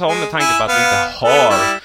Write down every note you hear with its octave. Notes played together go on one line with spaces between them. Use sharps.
G#3 G#5
E4 G#5
B3 F5
B3 A4 B4
G3 E4